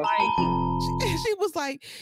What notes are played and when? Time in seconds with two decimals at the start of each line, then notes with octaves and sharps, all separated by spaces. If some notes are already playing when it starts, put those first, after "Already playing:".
0.04 A#5 B5 G7
0.20 A5
0.38 F1 F2 A5